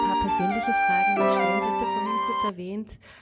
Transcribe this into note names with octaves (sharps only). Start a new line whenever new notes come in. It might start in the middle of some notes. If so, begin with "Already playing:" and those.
Already playing: A#3 D4 G4 A#5
A5
G5
F5
G5
G3 C4 G4 E5
G5
F5
A5
A#5
C6